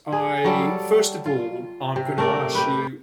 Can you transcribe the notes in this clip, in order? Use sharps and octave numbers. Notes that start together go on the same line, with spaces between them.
G#4
F#3 G3 A4
F4
C3
A3 A#4 D5
G4 B4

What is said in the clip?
I first of all I'm going to ask you